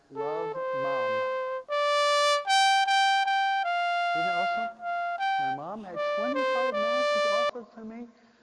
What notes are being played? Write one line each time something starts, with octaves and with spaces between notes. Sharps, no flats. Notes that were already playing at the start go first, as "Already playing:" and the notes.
A4
C5
D5
G5
G5
G5
F5
F5
G5
D5
C5
D5